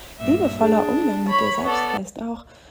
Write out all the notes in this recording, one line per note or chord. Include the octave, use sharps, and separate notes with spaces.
G2 A#2 E5
D4 G#4
C#5 B5 C#6
B3 A4 D5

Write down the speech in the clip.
liebevoller Umgang mit dir selbst heißt auch,